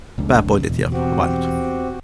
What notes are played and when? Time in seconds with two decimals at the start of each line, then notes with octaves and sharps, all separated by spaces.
0.18 F1 C#2 D4
0.69 E2 B2
0.93 C4 F#4 G4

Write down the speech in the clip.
pääpointit ja havainnot.